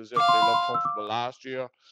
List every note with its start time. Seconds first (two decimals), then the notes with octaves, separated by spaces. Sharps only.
0.16 F5 D6
0.28 C6
0.42 B5
0.54 C6
0.74 E6
0.85 D6